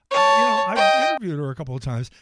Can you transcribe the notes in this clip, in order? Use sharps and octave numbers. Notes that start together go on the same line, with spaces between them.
C#5 A5
D#5 G5